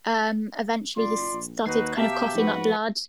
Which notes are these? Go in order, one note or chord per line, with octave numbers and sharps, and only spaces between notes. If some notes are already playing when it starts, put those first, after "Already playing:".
F#1 F4 D5 C6
A#1
D#2 D#4 F#4 B4 C7
B2 G4 E5 F5 A5 A#5
G#2 F3 F#4 B4